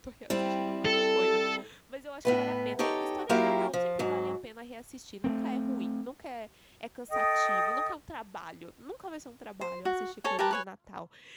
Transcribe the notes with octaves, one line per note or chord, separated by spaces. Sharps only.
G3 C4 E4
A4
A2 B3 B4
D#4 G4 A4 C#5
F#3 A#3 E4 F4 G4 A#4
F3
G#2 F#3
A3 A#3 C4
A4 D#5 G5 D#6
C5
F#4
A4 C#5 G#5
G4 A#4 B4 A5
B4 C#5 G#5